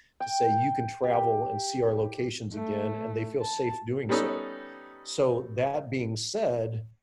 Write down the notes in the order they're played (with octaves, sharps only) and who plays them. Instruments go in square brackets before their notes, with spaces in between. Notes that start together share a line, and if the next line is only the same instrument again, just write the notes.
[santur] G5
G4
[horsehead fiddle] A3
A5
[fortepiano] G3 B3 C#4 D#4 A4